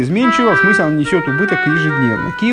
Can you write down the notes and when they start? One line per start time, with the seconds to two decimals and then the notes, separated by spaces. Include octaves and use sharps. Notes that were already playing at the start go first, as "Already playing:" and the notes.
0.23 E4
0.51 G4
1.05 A#4
1.27 G4
1.48 F#4
1.68 G4
1.89 A#4
2.16 B4